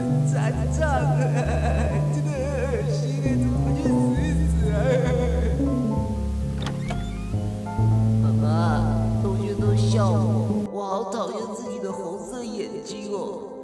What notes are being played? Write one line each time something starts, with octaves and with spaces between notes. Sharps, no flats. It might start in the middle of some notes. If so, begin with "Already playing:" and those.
Already playing: B2 B3
D3
D2
D3
D2
D3
D2
D3
C#2 B2 B3
C#3 C#4
C#3
B2 B3
C#2 E3
C#3
C#2
C#3
C#4
B3
A3
C#2 G#2 G#3
C#3
G#1
G#2
G#1 A2 A3
G#2
G#1
G#2
G#1 A2 A3
G#2
G#3